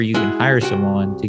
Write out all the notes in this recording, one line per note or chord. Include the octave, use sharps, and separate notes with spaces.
G#3 E4 F#4 G#4
C2 F#4 G5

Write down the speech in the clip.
you can hire someone to